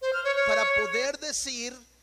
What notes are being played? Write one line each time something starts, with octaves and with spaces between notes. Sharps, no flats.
C5
F6
C#5
C#5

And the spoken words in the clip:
para poder decir,